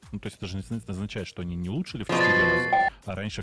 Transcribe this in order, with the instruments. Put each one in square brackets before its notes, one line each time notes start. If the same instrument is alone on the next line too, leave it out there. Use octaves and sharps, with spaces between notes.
[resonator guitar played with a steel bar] B2 F3
[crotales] A6 C7
[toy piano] G5